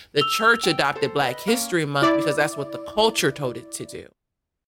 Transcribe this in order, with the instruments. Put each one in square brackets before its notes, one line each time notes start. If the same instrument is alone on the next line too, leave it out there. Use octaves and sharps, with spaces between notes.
[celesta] E6 F7 G7
[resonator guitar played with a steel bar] G5
A4 C5
B4 D#5
A#3 C#4
[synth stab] E4 D5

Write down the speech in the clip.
The church adopted Black History Month because that's what the culture told it to do. You